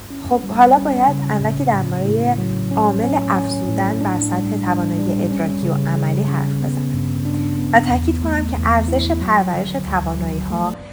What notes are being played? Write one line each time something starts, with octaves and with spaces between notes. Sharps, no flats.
C#4
G3
C#4
C#3
A2
A2
A2
F#3
C#4
C#4
C#4
A2
D4
G3
D4
G3
C#4
C#3
C#3
C#4
B3
G2
D4
B3
E2
A3
E2
E4
F#3
D3
D2
F#3
A3